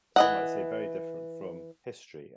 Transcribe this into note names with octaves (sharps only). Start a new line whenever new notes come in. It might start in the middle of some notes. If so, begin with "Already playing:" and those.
E3 D#5 F#5